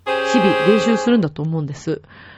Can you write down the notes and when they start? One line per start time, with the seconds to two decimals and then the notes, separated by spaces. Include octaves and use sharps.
0.07 C#4 G4 G#4 C5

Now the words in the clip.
日々練習するんだと思うんです。